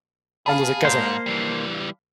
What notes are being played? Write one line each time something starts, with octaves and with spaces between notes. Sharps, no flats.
G#4 F5 A5 B5
G#2 A#3 C5
E3 G3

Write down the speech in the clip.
Cuando se casa.